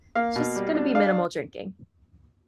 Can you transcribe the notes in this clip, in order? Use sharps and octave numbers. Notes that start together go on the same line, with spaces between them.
A#3 F5
B2
G3
D4
D4 F5